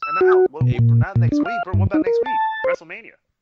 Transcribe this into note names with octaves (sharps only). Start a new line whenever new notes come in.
E6
F#4
B2
A#2
A#2
D4
F5
G2
D#4
A#4
A5
C5